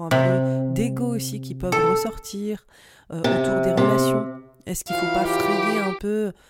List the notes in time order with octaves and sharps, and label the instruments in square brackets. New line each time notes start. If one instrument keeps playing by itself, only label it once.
[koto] C3
A4
[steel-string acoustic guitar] C3
C3
[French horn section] E3 F#3 F4 [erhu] F5
[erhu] G4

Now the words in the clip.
un peu d'ego aussi qui peuvent ressortir autour des relations? Est-ce qu'il ne faut pas frayer un peu,